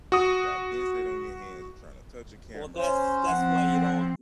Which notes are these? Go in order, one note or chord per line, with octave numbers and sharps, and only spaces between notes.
F#4 D#6
C#4 C5
F3 C4 F#5